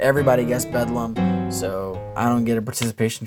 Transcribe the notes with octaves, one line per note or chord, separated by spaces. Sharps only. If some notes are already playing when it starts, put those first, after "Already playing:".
D3 D#3 F3 D#4 C#5
E4
D#2 C3 E3
G2 E3 F#3 C4 F#4 F#5
G#2